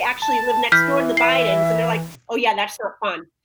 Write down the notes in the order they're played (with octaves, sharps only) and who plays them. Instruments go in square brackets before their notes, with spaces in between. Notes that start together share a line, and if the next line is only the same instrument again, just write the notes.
[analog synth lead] A5
[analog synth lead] E3 [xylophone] F6 G6 B6
[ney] E5 [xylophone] C7